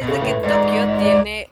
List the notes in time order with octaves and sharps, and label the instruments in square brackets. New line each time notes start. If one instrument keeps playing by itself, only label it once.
[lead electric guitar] B2
[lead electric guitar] C#3 [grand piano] A4
[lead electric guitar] A2 [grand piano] B4
[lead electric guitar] G#2 [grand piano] D5
[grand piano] D5